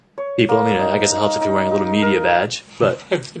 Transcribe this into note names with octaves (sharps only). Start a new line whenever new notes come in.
C#5
A#3
D#4
D#4
D#4
D#4
A#4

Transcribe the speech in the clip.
people. I mean, I guess it helps if you're wearing a little media badge, but It